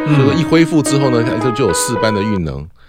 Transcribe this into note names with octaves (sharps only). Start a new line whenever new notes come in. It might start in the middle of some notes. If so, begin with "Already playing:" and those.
Already playing: D#4 B4 C#5
C#4
D#4
D#4
D#4
E4
G#4
B4
B4